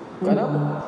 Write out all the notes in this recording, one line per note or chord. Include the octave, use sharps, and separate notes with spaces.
F#3
G#3
D3